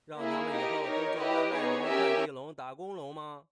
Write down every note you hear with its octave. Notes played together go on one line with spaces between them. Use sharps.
A#3 E4 G#4
D#4 G4 A#4 D#5
D#4 A#4 C#5
E4 G4 B4 D#5
B3 D#4 G#4 C#5
C#4 G4 A#4 E5 G#5